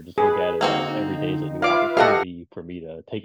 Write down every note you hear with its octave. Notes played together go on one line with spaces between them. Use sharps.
G#4 B4
D3 A#3 C4 D#4 F#4
F4 B4 E5 F5 D6
F#4 G4 A4 D#5 F5 F#5